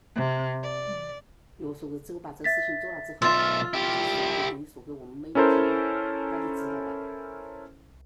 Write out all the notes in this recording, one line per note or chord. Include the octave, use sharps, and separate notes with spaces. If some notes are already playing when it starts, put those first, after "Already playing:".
C3
D5
E5 A6 B6
B1 F4 E5 E6 A6
E4 G4
C#4 E4 A4 A#4 C5